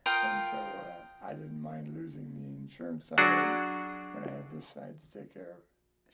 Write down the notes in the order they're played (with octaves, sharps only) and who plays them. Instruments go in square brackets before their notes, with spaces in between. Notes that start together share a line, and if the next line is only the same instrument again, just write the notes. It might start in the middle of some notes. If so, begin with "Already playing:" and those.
[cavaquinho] F4 A#4 G5 D#6
[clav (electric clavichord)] F#3 D4 F#4 G#4